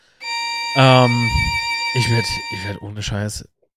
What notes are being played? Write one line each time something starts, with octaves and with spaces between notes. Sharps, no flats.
A#5 D7